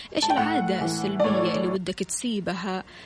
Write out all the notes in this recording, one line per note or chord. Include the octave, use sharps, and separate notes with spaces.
A5
G5
A2 F#5
E3
D5
A2 C#5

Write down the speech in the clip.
إيش العادة السلبية اللي ودك تسيبها